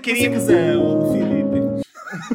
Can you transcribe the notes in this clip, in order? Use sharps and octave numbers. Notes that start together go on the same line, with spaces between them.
A#2 C#4
F3 F4
G#3
F4
D#3 D#4
G#3 C4
C#4
A#2 C#4
C#4